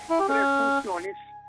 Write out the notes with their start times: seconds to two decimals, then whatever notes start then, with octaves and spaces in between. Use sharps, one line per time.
0.10 E4
0.19 G4
0.28 C#4